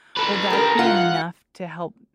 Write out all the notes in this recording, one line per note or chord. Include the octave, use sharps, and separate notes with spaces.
A4 B4
G4 A#4
G#2 F4 F#5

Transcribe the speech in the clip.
will that be enough to help